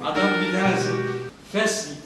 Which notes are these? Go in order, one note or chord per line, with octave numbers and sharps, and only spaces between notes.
F#3 D4 D#4 A4 A#4 G#5
B2 G#3 F#4 G4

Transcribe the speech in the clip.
Adam bir tanesi fes